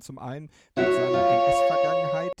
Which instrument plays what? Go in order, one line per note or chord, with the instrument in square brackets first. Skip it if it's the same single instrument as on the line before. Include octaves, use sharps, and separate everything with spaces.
[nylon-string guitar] E4 F#4 E5 [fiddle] C#5
[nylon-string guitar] F4